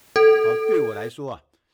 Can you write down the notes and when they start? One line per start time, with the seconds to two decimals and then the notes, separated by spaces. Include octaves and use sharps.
0.16 A4